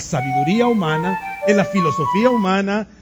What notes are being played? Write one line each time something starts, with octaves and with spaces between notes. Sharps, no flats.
F#5
C6
A#4
A5
G5
D5
C#6
B5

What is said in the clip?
sabiduría humana, en la filosofía humana,